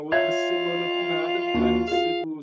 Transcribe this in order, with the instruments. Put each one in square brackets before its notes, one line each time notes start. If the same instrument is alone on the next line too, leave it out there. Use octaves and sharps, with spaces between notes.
[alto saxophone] F4 [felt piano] C#5 E5 G#6
[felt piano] D#2 D4 F#4
[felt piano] F4 G#4 [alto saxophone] F5